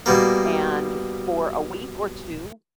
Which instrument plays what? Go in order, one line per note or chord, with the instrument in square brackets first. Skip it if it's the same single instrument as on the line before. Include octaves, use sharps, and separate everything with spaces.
[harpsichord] B2 G3 A#3